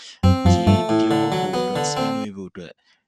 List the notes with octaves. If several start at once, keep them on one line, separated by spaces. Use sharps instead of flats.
F#2 C4
F#2 F3
G2 A3
A2
D3
F#3
B3
D3
C4